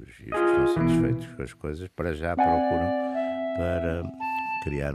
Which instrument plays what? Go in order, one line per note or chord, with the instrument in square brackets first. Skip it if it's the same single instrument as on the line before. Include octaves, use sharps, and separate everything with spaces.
[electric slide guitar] F4 G#4 D#5
[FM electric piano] A#1 B2 [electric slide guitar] E3
[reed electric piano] C4 F#5 G#5 [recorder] D5
[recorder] E5
A5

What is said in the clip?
os, e os que estão satisfeitos com as coisas para já procuram para criar